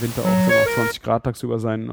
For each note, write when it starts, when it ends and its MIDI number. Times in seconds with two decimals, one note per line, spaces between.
0.22 0.46 54
0.49 0.62 73
0.65 0.90 70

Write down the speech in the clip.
Winter auch so noch 20 Grad tagsüber sein.